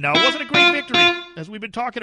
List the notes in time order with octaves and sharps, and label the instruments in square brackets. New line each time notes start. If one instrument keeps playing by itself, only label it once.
[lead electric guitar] E4
F4
F4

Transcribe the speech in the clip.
Now, it wasn't a great victory, as we've been talking